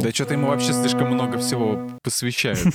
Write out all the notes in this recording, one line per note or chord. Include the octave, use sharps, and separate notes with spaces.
B2 B3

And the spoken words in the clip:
Да что-то ему вообще слишком много всего посвящают.